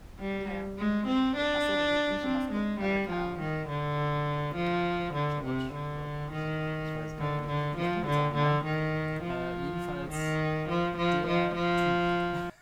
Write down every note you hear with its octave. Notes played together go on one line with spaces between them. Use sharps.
G3
G#3
C4
D4
C4
G#3
G3
F3
D#3
D3
F3
D3
C3
D3
D#3
D3
D3
F3
D3
D3
D#3
F3
D#3
F3
F3
F3
F3